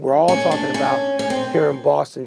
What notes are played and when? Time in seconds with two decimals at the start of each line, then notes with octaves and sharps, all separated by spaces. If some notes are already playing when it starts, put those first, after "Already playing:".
0.28 C#4
0.51 D4
0.74 C#4
1.19 C#4
1.30 C4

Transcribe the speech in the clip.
we're all talking about here in Boston,